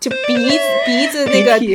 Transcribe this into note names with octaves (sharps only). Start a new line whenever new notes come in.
C5
D5
C5
E5
D5